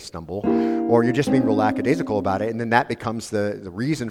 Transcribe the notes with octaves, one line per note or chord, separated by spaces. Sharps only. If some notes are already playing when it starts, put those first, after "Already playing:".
A#3 D4 E4 G4
C4 C#4 D#4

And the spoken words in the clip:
stumble, or you're just being real lackadaisical about it, and then that becomes the, the reason